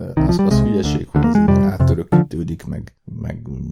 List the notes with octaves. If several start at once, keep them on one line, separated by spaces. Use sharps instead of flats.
C2 C3 D#3
F3
G3
C2 C3 G#3
D2 D3
D2 D3
A#3
G#3
F2 C3 G3
F2 C3
D3 F3